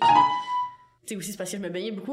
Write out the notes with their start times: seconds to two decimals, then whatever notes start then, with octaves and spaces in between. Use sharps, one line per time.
0.02 A#5
0.09 G#5
0.15 B5